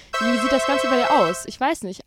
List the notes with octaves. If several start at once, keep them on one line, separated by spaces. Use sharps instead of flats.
C5 E5 C#6 E6 G6